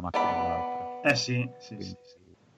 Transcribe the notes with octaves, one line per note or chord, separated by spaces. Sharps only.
B3 D5 B5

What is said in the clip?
macchina e l'altra. Eh sì, sì, Quindi, sì, sì.